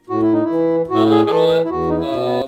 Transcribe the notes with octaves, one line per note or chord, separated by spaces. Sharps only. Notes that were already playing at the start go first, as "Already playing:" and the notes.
A2 F#4
E4
D#4
E4
E3
A2 F#4
G#4
G#4
E3 A4
E4
E2 F#4
D#4
E4
B2
B3